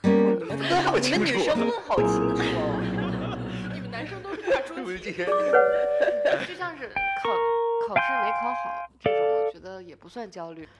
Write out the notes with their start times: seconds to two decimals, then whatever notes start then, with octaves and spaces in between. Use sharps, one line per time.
0.04 G3 A#3 B3 C#4
0.49 C#3
1.55 A#3 C4 G#4 A#4
1.98 B1 A#2 F#3 C4 E4 G#4 A#4
5.27 G#4 D5 D6
5.53 B4 C#5 F#5
6.96 G5
7.25 A#4 C#6
7.96 F5 G5 G#5 C6 G6
9.06 A4 D5 F5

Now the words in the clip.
哇，你们分好，你们女生分好清楚哦。你们男生都是怕出对不题，起，就像是考考试没考好这种，我觉得也不算焦虑。